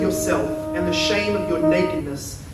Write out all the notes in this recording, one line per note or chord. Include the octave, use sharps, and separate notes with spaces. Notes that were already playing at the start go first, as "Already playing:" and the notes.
Already playing: D#4
D#4
D#4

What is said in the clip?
yourself, and the shame of your nakedness